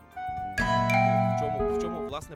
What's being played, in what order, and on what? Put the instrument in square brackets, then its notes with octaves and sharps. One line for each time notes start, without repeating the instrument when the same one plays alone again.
[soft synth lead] F#5
[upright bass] A#2 F#3 [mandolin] D#5 E5 B5 [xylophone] G#6
[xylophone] G5 D7
[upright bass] A#3 [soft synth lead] G#4